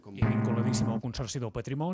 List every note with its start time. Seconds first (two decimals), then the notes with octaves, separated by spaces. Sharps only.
0.22 A2 C3 G#3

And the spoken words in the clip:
Com, I vinculadíssim al Consorci del Patrimoni.